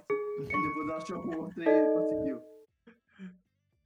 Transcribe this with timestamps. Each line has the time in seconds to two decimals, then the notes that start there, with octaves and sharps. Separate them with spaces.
0.10 G#4
0.50 C#6 C#7
1.66 D#4 A4 D5 D#5